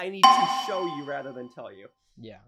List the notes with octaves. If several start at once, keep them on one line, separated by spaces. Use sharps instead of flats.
G5 C6